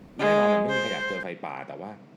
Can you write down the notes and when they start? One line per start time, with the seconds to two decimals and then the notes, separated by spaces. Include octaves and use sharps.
0.19 G#3
0.70 C5